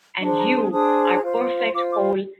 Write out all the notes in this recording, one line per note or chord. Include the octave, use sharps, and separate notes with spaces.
D4 G#4 C5 D#5
A#5
C6
D4 G#4 C5 D#6
F4 C5
F4 C5 D6
D6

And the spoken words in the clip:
and you are perfect, whole,